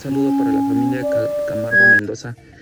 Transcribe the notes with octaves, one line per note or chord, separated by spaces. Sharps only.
C#4
D5
G3 G#6